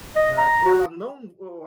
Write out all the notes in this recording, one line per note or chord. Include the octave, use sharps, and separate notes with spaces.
D#5
A#5
F#4